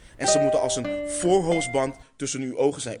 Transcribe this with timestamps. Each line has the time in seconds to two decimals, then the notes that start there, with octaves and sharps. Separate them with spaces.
0.24 G4 D#5
0.84 D4
1.51 F5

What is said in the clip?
En ze moeten als een voorhoofdband tussen uw ogen zijn.